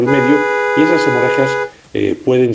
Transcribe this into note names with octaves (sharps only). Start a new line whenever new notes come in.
G#4 B4